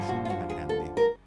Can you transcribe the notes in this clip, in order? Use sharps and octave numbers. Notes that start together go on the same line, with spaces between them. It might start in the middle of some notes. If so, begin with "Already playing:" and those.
Already playing: G2 D3 F3
F#4
F4
F#4
G#4
A4
A#4